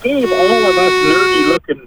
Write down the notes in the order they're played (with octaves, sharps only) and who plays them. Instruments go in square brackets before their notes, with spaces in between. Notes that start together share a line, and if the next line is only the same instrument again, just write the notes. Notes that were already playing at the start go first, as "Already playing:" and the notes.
[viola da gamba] F#4